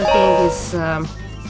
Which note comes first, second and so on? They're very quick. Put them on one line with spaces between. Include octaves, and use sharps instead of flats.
D#5 G#5 C#5 A#5 B4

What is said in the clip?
Um,